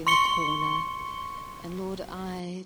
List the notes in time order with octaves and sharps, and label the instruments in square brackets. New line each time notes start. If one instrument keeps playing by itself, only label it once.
[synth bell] C6 C#6 C#7 G7